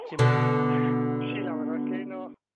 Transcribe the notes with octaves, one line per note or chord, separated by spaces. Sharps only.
B2 D3